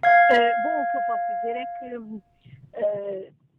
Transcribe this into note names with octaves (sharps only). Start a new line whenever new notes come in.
F5 G#6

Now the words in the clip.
Uh, bom, o que eu posso dizer é que uh,